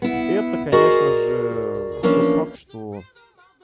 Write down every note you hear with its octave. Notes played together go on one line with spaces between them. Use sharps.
B3 E4
F#4 G#4 A#4 C5 D5 D#5
E3 F3 A#3 C#4 D4